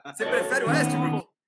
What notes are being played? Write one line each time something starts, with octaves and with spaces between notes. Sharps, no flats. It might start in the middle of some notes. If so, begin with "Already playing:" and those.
F#4 A4 C#5
D#3 A#3 B3 C#4